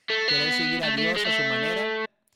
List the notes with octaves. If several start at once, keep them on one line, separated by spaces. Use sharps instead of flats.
A3
B3
A3
A3
G#3
A3